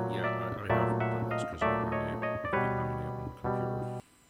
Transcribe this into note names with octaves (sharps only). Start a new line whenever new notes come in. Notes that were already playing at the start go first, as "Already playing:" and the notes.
Already playing: A#2 F#3 A3
D5 E5
A#2 F#3 A3 D5 E5
E5 F#5
D#5 F5
A#2 F#3 A3 D5 E5
C#5 D#5
C#5 D#5
D5
B2 G3 B4 C#5
B2 G3